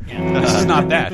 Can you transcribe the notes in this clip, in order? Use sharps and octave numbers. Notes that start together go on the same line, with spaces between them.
F2 E3 F#3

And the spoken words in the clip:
Yeah. This is not that.